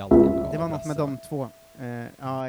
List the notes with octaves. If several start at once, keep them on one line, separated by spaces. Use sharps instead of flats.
C#2 E5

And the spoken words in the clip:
alltid en bra det var något med de två, eh, ja